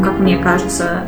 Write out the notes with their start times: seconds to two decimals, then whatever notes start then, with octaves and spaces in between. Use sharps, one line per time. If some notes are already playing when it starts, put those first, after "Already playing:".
Already playing: C#3 E3 G3 C#4
0.25 C#3